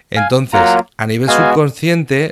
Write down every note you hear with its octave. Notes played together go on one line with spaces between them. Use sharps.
F5 G#5
F#3 A#3 F4 F#5 A#5
G#3 B3 F#4 F5 G#5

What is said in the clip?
Entonces, a nivel subconsciente,